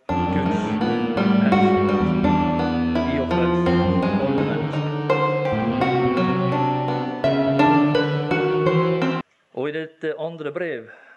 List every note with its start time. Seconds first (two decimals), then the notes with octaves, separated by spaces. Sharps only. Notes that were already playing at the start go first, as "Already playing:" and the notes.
0.09 F2 D4
0.27 F#2
0.45 G#2 D#3
0.63 A2
0.81 A#2 B3
1.16 A2 G3
1.52 G#2 F#4
1.76 G2
1.89 G3
2.01 E2
2.23 E2 D4
2.59 B3
2.95 E4
3.31 F3
3.66 F2 C4
3.84 F#2
4.02 G2 G#3
4.21 C#3
4.38 D3 D#4
4.51 D#3
4.62 D3
4.73 D#4
5.10 C5
5.45 G4
5.53 A2
5.62 A#2
5.71 B2
5.80 C3 F#4
6.05 B2
6.17 F#3
6.28 C3
6.52 D4
6.88 B3
7.24 C#3 E5
7.47 C#3
7.59 D4
7.67 D#3
7.72 D3
7.95 D3 B4
8.31 D#3 F#4
8.66 E3 C5
9.02 C4